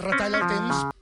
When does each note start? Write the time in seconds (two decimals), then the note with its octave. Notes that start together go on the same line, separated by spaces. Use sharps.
0.12 C4 C#4
0.34 C#4
0.41 F3
0.70 C#3